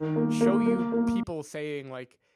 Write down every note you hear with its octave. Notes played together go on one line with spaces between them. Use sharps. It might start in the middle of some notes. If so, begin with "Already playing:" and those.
Already playing: D#3
A#3
A#3
A#3
A#3